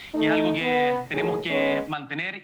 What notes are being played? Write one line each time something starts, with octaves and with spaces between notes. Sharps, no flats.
A3 D#4
B3
D#2 A2 F#3 G#4
G#3 B3 C#4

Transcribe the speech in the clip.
y es algo que tenemos que mantener